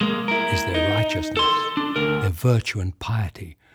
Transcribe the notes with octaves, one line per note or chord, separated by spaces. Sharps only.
G#3 A#3
E4 A#4
D#4
A4 C6
D4
D2 A#4